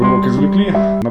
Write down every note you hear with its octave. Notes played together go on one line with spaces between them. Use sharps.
G3 C6
G3
G3 E5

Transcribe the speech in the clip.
урок извлекли, на